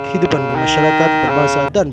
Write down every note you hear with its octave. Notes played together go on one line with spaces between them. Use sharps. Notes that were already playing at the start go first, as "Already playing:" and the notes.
Already playing: C#3
D#3
C#3